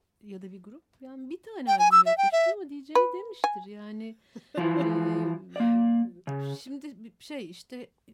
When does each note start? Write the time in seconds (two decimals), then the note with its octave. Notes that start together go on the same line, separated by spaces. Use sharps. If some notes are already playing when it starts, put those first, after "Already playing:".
1.68 G5
1.79 G#5
1.92 E6
2.06 E5
2.18 G5
2.32 E5
2.95 B4
3.44 G#5
4.57 E3 F3
5.56 A#3 D5
6.27 C#3